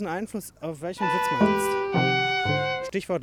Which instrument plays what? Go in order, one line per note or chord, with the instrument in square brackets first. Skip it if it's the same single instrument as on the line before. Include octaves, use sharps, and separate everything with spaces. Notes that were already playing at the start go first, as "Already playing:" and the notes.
[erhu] B4 [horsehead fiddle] A5
[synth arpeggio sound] E2 G#3 A3 [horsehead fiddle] G4
[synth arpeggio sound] C3 D#3 F3 [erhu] F#5
[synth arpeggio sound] G#2 D3 [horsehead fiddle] C5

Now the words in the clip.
einen Einfluss, auf welchem Sitz man sitzt. Stichwort